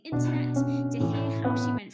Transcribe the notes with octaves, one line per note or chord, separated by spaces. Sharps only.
B2 D4
D4
C#4
A2 E3
B3